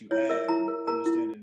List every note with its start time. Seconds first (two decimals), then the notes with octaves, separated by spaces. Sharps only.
0.11 E4 C#5
0.29 A#4 E5
0.48 E4 A#5
0.68 A#4
0.87 A#4 A#5
1.06 E4